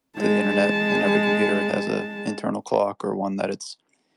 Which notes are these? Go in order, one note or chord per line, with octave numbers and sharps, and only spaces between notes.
G#3 A5